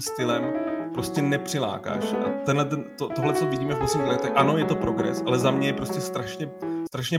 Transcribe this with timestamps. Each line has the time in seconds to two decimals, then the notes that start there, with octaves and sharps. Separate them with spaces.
0.06 A4
0.19 D#4
0.31 C#4
0.43 D#4
0.55 E4
0.67 D#4
0.79 E3
0.97 F#3
1.16 F#3
1.88 G#3
1.95 B3
2.01 A3
2.13 B3
2.25 C#4
3.10 E4
3.22 F#4
3.35 F#4
3.71 A4
3.81 G#4
3.90 A4
3.99 C#4
4.08 B3
4.26 A3
4.39 F#3
4.43 G#3
4.62 F#3
4.80 E3
4.99 F#3
5.17 E3
5.29 F#3
5.41 G#3
5.54 F#3
5.89 F#3
6.62 E3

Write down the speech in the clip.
stylem prostě nepřilákáš. A tenhle, ten, to, tohle, co vidíme v posledních letech, ano, je to progres, ale za mě je prostě strašně, strašně